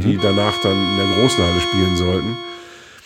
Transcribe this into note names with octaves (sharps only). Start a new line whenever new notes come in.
F4 C#6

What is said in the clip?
die danach dann in der großen Halle spielen sollten.